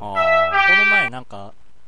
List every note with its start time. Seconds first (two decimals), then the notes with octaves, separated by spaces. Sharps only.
0.15 E5
0.51 G4